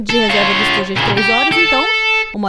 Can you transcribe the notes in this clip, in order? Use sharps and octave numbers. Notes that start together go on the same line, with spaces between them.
A4
F4 C#5
A#2 C#3
G4
A4